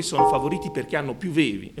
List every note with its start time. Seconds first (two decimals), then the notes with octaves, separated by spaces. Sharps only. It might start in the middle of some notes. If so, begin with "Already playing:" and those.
0.18 D#4 G#4 B4 G5 A#5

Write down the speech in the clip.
sono favoriti perché hanno più, bevi,